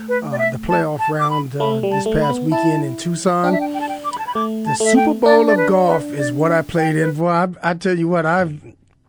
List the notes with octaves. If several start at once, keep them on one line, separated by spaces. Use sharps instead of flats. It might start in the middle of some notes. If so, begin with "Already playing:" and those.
Already playing: A3
B4
D5
E5
A5
A5
D6
B5
A3 B5
G3
A5
A3
B5
B3
E4 A5
D4 G5
E5
G5
G5
A5
G5
D6
B5
A5
B5
A3 D6
A5
A3 E5
G5
D4 D5
D5
B4
B4
D5
E5
G5
B4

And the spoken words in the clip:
uh, the playoff round uh, this past weekend in Tucson the Super Bowl of golf is what I played in. Boy, I, I tell you what, I've